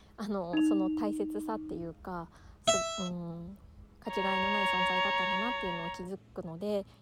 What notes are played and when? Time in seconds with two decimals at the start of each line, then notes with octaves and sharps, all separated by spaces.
0.53 D#4 F7
2.68 E5
4.11 C#5 A#5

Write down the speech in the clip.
あのその大切さっていうかすうんかけがえのない存在だったんだなっていうのを気づくのでやっ